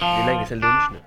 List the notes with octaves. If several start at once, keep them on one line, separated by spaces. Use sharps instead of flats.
F3
D4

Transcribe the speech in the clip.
Det är länge sedan lunch nu.